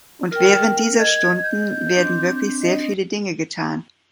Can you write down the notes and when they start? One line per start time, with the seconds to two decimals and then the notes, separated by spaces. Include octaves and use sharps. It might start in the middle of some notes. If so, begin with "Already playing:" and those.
0.31 A#4 G5 F6
0.98 D#5 G#6
1.43 G6
1.96 C4 D4
2.62 D#5